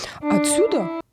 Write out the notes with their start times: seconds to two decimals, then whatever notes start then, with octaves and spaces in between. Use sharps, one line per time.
0.22 D4
0.64 E4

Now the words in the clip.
Отсюда